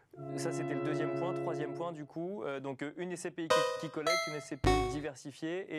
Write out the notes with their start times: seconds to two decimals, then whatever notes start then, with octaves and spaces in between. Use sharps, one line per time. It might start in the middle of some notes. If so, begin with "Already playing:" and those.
0.17 C#3 F4 E5
3.50 B4 C5 D#5
4.07 E5 C7
4.64 G#1 F#4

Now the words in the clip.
ça, c'était le deuxième point. Troisième point, du coup, euh, donc euh, une SCPI qui, collecte, une SCPI diversifiée.